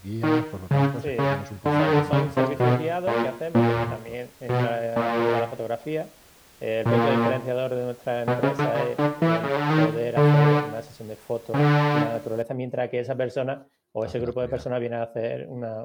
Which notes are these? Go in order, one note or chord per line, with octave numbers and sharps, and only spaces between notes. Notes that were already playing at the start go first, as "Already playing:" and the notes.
D#3
C#3
C#3
D3
D#3
D3
C#3
C3
B2
A#2
A#2
B2
A#2
A#2
B2
C#3
D3
C#3
D3
E3
C#3
D3
D#3
D3
C#3
D3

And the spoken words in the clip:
guías por los rancos, explícanos un poquito. Son, servicios guiados que hacemos, donde también entra, entra la fotografía. el punto diferenciador de nuestra empresa es el poder hacer una sesión de fotos en la naturaleza mientras que esa persona o ese grupo de personas viene a hacer una,